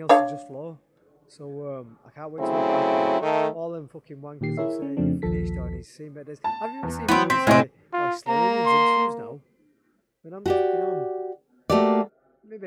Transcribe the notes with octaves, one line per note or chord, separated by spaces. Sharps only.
D4 C#5 F5
C#3 F#3 A3 C4 E4
D#3 A3
A#2 D#3 G4 C7
E4 G#4 A#4 C#5 E5
C#4
F2 C#3 F3 A3 C4 D4
A#1 D#2 F3 A4 B6
A5
E2
E3 F#3 B3 C4
C4 B6
A2 C3 G#3 C4 D#5
F4
A#3 A#5
C6
F#4 G4 D5
A3 A#3 F#4 G4 D5